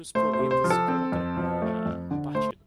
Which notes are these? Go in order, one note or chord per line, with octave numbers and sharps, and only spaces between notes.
A3 C5
C5
C3
C5
F3
A4
C4
F2
F3
A3
F2
D3
A3 C5